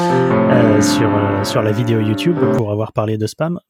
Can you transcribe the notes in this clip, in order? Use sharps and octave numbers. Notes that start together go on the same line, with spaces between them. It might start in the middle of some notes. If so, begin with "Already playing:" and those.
Already playing: F3
C3
A2
G2
C3
A2